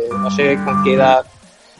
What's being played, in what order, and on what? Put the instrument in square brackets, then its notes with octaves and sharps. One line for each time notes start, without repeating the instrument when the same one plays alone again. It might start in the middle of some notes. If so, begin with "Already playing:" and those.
[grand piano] G2 D6
D3 G3
G2 D6
D3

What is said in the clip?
no sé con qué edad